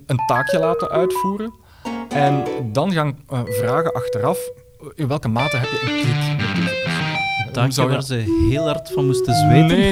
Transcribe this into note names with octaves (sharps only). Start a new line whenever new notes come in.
A5
G#6
C#5
A#4
D#6
F#4
B5
G#2 A#3 C#4 A#4 E5 A#5
D2 B3 D5 F#5 G5
F#3 D4 F4 G#4 E5
F2 D3 F#3 E4 A4 B4
B4
D5
A4
D4
D3
G2
F2
C5
E2
D#3
G5
E4
E5
F#4
F5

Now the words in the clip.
een taakje laten uitvoeren en dan gaan eh, vragen achteraf in welke mate heb je een klik met deze persoon? Een taakje zou je- waar ze heel hard van moesten zweten. Nee,